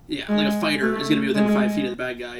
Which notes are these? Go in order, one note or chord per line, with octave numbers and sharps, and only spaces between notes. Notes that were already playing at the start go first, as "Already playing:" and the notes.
G#3
A3
G#3